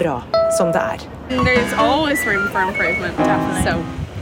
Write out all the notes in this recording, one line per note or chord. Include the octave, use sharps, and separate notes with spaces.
E5
C#6
C2
D4
B6
F6
A#5
C#7
D#3 E3 C4 D#4 F#4